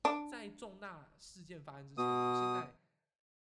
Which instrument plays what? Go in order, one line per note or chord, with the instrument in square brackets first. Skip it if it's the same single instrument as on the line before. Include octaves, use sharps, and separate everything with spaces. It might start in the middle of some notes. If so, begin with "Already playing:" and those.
[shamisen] D4
[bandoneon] B2 D#6